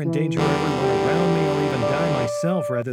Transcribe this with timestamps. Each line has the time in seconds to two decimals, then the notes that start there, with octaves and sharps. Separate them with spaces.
0.05 E3
0.37 E2 D3 G3
0.81 G4
1.82 D5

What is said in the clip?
endanger everyone around me or even die myself rather